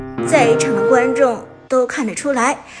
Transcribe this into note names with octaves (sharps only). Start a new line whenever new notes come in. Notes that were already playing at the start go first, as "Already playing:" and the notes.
Already playing: C3
A#2
C3
D3
C3 D#3 A#4 C5